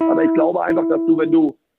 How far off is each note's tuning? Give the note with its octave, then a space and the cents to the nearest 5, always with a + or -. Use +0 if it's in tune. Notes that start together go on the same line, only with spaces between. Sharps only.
E4 -15
E4 +5